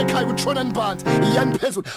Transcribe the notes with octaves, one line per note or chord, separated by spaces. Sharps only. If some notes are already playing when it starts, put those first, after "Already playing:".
Already playing: C#3 F#3 C4
C3 D#3 A#3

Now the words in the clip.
ekhaya kutshona phansi iyani phezulu